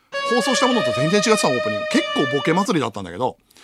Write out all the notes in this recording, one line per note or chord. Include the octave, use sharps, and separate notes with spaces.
C#5
D5
D#5
D5